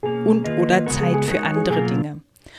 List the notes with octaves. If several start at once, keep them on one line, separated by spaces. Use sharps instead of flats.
B2 A#3 C#4 G#4
D#3 A#3 F4 B4 D#5
C#3 G#3 B3 F#4 A#4
G#4
G#4
G#3 D#4 F#4 A#4 C#5
G#4
B2 F#3 A#3 F4 G#4 A#4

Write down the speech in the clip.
und oder Zeit für andere Dinge.